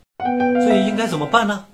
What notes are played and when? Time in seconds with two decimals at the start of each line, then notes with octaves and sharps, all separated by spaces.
0.20 F#5
0.25 B3 G5
0.40 G5
0.55 F5
0.70 E5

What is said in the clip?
所以应该怎么办呢？